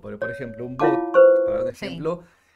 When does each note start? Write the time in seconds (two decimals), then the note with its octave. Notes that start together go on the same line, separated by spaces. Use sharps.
0.22 C#5
0.79 E4 F4 C#5 F5 A5 D6
1.14 B4 C5 C#6